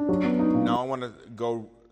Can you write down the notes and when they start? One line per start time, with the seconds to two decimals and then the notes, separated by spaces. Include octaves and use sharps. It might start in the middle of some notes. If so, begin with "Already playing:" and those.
Already playing: D4
0.09 F#3
0.24 B3
0.39 D#4
0.54 A#2